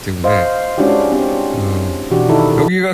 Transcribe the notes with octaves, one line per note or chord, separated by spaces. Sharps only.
C5 D#5 F5
G#3 C#4 D4 E4 F#4 G4
C4 D4 G4
B2 E3 D4 F#4 G4
D#3 D#4 E4 A4